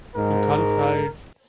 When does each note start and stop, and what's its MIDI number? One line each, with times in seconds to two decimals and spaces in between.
0.16 1.03 44
0.16 1.09 70